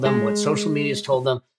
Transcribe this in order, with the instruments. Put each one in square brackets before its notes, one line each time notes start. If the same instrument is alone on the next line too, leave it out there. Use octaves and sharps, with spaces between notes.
[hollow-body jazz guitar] G#3